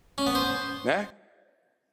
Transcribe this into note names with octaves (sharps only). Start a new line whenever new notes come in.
C#4
B3
C5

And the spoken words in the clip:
Né?